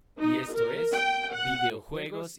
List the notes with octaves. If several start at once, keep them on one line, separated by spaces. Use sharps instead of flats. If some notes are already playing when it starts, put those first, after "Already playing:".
D#4
A#4
G5
F#5